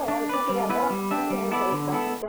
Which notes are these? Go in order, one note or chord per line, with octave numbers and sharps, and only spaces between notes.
D4
B4 D5
G3
B3 E4 B4
G3
D4 G4 E5
G3
B3 E4 A4 D5
D3
B3 E4 A4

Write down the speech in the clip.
hora, se não tiver morte, não tem ressurreição, não tem